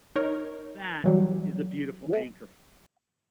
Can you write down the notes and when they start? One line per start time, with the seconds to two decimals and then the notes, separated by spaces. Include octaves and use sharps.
0.16 D#4 A#4 C#5
1.04 E3 F#3 G3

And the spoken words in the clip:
that is a beautiful anchor.